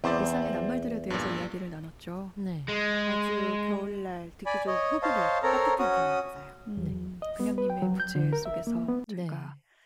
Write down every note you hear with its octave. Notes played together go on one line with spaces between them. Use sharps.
E2 C4 C5 D5
G2 A#2
G#3
D5 G#5 B5
C#5 D#5
C5 C#5 D#5 F5 A5
C4 A4 A#4 C#5 A#5
C#4 F#4 D#6
E2
D#5
B3
B4
G5
F#3
G6
D3
A#4
E5
A#3
B3